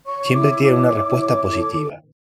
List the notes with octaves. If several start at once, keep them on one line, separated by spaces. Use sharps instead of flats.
C#5 C#6
E4 D6
C#5 D6
E4
C#5
A4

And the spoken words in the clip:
siempre tienen una respuesta positiva.